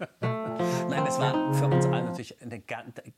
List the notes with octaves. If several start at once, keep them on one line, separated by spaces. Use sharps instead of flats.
B2 A3
A#2
F3
C3
D#3 C4
C#3
D#4
C#3
F3